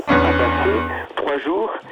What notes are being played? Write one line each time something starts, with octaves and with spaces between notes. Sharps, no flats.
E2 B3 C#4 D4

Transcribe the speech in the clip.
a passé trois jours